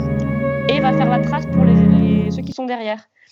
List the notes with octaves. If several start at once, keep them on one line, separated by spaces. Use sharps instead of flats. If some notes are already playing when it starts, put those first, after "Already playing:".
Already playing: D#2 C#3 G#3 C#5
D#2 D#3 G#3
F2 C#3 F3 G#3